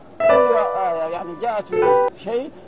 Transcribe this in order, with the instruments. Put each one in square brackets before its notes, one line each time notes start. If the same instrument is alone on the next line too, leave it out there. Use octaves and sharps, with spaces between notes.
[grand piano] E5
B4 D5
A4
G4 B4